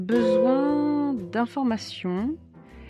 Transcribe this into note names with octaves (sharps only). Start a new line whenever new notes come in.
F3 B4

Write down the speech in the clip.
besoin d'informations.